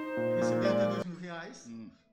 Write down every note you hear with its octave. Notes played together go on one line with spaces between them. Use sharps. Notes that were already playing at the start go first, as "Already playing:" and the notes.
Already playing: D#4 C5
A#2
A#2
G#3 D5